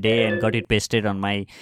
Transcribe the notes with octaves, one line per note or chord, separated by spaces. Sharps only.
C#5
E5
C5
F4
B4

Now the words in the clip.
day and got it pasted on my